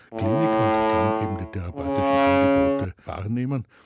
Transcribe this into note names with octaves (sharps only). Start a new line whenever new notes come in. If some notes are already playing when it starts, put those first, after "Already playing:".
A2
C#3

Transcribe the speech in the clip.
Klinik und kann eben die therapeutischen Angebote wahrnehmen.